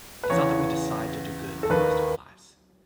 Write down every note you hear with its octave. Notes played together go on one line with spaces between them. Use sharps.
B4
E2 C#3 E3 C#5
A4
D#2 D#3 B4